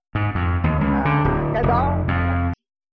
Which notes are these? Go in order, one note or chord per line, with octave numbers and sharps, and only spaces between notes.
G#2
F2
D#2
C#2
D3
D1
F1
F2